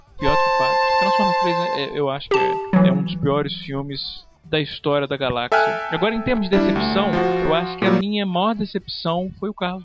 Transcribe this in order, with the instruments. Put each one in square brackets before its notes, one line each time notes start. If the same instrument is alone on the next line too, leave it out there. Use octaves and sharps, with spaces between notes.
[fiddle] C5 A5
[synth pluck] G4 A5
E3 F#3
[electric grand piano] A4 E5 G5 G#5 F6 F#6
G3 D4 E4
D2
F3 F4 F#4
A#2 F#3 G3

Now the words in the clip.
Pior do que Padre. Transformers 3 é- é- eu acho que é, é um dos piores filmes da história da galáxia. Agora, em termos de decepção, eu acho que a minha maior decepção foi o Carros